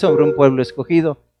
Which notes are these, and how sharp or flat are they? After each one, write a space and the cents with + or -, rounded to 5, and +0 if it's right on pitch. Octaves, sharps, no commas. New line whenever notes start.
F#4 +45 A#4 +0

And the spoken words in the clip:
sobre un pueblo escogido.